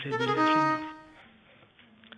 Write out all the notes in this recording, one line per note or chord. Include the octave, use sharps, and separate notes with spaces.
A4
A#4
G#4
D#4